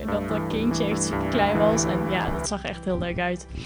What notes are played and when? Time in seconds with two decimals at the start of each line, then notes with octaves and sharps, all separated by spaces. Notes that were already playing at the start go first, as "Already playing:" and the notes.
Already playing: A3
0.08 G2
0.30 E3
0.50 G2
0.71 E3
0.91 G2
1.13 G2
1.33 D2
1.55 E3
1.76 E3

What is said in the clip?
En dat dat kindje echt super klein was. En ja, dat zag er echt heel leuk uit.